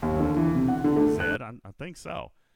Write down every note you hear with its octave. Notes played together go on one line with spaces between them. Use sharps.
D#2
D3
E3
C3
F#5
D3
A3
F#6